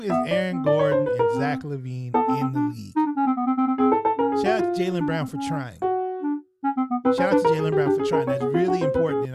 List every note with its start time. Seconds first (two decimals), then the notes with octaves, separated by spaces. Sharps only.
0.10 B3 E5
0.31 D5
0.52 C4
0.66 D5
0.79 C#5
0.92 D4 C5
1.06 B4
1.19 A#4
1.33 C4
2.14 B3 A4
2.28 C4
2.41 C4
2.55 D4
2.96 D#4
3.06 D4
3.17 C#4
3.26 C4
3.37 B3
3.46 C4
3.58 C4
3.68 C4
3.78 C4 G#4
3.92 A4
4.05 A4
4.19 C#4 A#4
4.32 G#4
4.46 F#4
4.59 F4
5.00 D4
5.10 C#4
5.21 C4
5.31 C#4
5.82 F#4
6.22 D4
6.64 C#4
6.77 C4
6.91 B3
7.05 C4 B4
7.18 C#4 C5
7.31 D4 B4
7.45 A#4
7.59 G#4
7.72 G4
7.86 D4 G4
7.99 C#4 G#4
8.13 C#4 A#4
8.27 C4 C#5
8.40 B3 G#4
8.54 C4 F4
8.67 D4 F#4
8.81 C4 C5
8.95 C4 B4
9.08 C#4 G#4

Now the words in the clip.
is Aaron Gordon and Zach LaVine in the league? Shout out to Jaylen Brown for trying. Shout out to Jaylen Brown for trying. That's really important. And